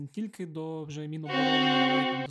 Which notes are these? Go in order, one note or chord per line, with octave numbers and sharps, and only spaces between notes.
C4 F#4